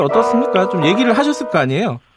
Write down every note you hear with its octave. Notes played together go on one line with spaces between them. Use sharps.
B3 A#4 D5 E5
D#4 B4 D#5 A#5